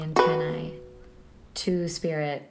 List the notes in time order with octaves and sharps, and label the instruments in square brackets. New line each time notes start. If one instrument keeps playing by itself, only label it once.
[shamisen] F#4 B4